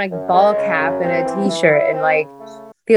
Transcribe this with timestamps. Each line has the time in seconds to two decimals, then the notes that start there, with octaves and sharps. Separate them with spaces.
0.11 F#2
0.34 G#3
0.56 C#3
0.79 F#2
1.02 C4
1.25 E3
1.47 E3
1.70 E4
1.93 C4
2.16 C#3
2.39 A3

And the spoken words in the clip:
a ball cap and a t-shirt and like be